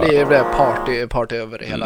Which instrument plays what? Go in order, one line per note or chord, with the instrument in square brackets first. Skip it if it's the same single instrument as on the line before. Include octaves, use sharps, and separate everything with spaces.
[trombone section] A#2 D#3 F3 F#3 G#3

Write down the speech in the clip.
Det blir det party, party över det hela.